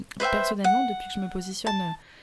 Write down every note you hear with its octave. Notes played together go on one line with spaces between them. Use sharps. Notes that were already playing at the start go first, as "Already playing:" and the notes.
B4 C5 E5 G5
F#5
A5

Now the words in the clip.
personnellement, depuis que je me positionne